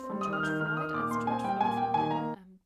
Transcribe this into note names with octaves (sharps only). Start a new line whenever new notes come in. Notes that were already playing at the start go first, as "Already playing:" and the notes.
Already playing: C4
G3
D#6
D#3
F6
D#3 G6
D#3 F6
D#3 D#6
A#2 D6
A#2 C6
C4 G#5
G3 G5
A#2 G#5
A#2 G5
D#3 G#5
A#3 A#5